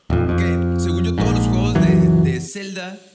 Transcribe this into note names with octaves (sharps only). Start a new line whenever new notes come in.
D#1 F2
F2
A#1 G#2
C#2 F#2 E3 F#3